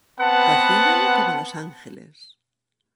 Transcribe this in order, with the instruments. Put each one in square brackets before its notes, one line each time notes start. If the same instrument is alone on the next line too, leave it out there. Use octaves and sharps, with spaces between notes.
[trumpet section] B3 C4 B4 F#5 A5